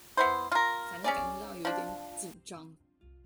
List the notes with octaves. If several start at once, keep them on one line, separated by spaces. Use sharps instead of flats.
B3 E4 C5
F4 A#4
C#4 G#4 D5
F3 D4